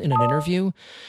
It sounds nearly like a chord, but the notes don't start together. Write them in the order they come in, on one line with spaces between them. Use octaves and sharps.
A5 D#6 D5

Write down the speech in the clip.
in an interview